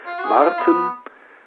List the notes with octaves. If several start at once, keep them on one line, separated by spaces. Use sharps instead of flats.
F4
F#4
G#4
D#4
F4
B3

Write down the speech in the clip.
warten.